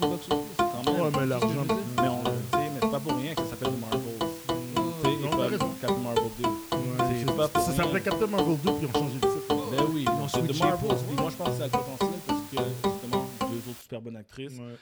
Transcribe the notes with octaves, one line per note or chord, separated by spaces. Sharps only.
D3
D3
F4
D3
C4
A3
A3
F4
B2
F4
A3
D4
E3
C3
C3
E3
E3
E4
E4
E4
C4
G3
A4
E4
E3
F4
E3
F4
E3
E3
D3
D3
D3
G4
D3
E4
F4
B2
F4
B2
C4
B2
B3
G3
D4
B2
G3
G3
C4